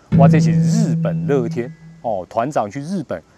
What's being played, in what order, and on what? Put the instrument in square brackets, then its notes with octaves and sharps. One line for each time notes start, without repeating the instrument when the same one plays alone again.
[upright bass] D#3 E3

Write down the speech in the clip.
哇，这是日本乐天哦，团长去日本